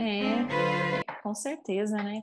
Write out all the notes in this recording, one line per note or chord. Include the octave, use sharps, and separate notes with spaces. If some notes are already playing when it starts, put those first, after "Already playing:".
G#3 C4 D4
D3 F#3 F4 B4 C5